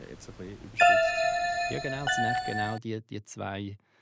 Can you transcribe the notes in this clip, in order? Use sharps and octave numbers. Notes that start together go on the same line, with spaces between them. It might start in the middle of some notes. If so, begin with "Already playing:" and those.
E5 F5 A6 D#7
F#5 A6